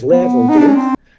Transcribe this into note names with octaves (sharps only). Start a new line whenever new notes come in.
B3
D#4
D4
C#4
C4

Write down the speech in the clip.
levam tempo,